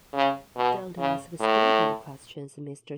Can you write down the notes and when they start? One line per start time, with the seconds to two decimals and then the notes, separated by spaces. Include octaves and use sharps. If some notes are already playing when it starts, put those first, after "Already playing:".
0.14 C#3
0.56 B2
0.98 C#3
1.40 A2